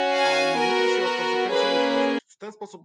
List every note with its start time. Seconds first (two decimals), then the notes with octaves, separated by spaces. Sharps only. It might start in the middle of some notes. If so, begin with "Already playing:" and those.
Already playing: C#4 F#4
0.11 F5 G#5
0.57 B3 F#4 A#4
1.04 A#4
1.51 A#3 C#4 G#4 B4